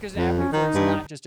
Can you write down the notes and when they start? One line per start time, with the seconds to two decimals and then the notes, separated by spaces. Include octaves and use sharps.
0.17 F2
0.38 C#4
0.52 D#3 D#4
0.74 G2